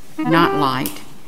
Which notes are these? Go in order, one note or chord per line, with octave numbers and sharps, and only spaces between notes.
D#4
B3
C5
D4
G4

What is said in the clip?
not light,